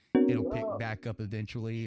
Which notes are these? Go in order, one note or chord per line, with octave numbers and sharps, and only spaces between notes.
B3 C4 D4 F#4 A#4 C#5